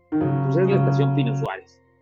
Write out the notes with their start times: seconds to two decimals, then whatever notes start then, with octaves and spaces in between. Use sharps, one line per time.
0.12 D#3
0.21 C#3 F#3
0.65 G#3
0.71 C#3 F#3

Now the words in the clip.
pues es la estación Pino Suárez.